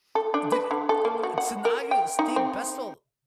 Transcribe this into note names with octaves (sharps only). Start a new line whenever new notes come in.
A4
D4
B4
D3
A4
A#3
F#4
F#5
A#4
G5
D#4
C4